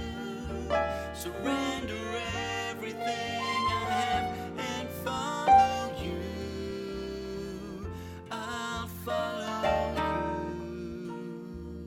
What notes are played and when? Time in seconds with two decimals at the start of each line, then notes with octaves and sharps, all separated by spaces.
0.70 D5 E5 G#5
1.43 C#4
2.96 F5
3.41 C6
3.85 F#5
5.46 C5 G5
9.10 D#5
9.47 A3
9.63 D5 D#5 F5 G5 A5
9.96 G3 D#4 A4 D5